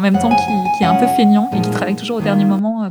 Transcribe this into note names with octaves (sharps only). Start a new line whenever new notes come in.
F2 C#3 G#3 F#5
G#5
G#5
G#5
C#3 G#3 C#4 F4 F#5
A#2 F3 G#3 D#4
D#3 A#3 F4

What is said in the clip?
même temps qui, qui est un peu feignant et qui travaille toujours au dernier moment